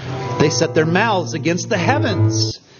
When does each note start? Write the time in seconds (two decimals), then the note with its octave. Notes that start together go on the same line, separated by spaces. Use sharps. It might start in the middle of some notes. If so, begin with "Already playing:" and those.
0.08 C3
0.17 B2
0.24 A#2
0.34 B2
0.41 A#2
0.75 A#2
1.75 A2
1.91 G#2
2.07 A2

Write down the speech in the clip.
They set their mouths against the heavens